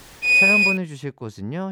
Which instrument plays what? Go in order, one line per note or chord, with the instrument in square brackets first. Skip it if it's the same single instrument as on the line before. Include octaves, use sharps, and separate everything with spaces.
[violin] D#7